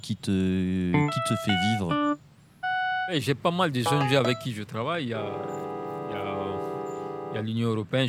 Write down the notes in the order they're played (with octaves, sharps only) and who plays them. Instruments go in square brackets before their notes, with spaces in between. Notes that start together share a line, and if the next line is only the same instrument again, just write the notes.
[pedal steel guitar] D3
E5
F#5
D4
[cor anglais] F#5
[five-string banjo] E3
G#4
E5
[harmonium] D3 E3 G3 G4 G#4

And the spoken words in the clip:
qui te fait vivre? J'ai pas mal de jeunes gens avec qui je travaille. Il y a, l'Union européenne,